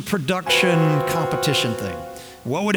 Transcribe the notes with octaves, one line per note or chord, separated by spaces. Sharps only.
C4 F4 F#4 B4 G#5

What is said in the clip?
production competition thing. What would